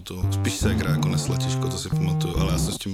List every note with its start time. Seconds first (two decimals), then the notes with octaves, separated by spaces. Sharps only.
0.23 G2
0.61 D#2 G#2 A3
0.87 D3 D#3 A#3
1.28 C3
1.92 D#3
2.36 C2 D#3 E3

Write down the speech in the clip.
To spíš se hra jako nesla těžko, to si pamatuju, ale já jsem s tím